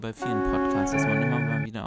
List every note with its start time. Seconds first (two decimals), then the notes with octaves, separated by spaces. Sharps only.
0.22 C#4 F#4
0.92 A2 D3